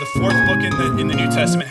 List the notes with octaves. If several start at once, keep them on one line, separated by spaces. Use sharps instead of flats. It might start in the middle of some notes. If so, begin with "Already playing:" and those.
Already playing: C#5
A#2 C#3
G#5
G#2 C3
C#3 D#6
C3
A#2
G#2 C3
A#2 C#3 F5
F3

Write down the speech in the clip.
the fourth book in the, in the New Testament,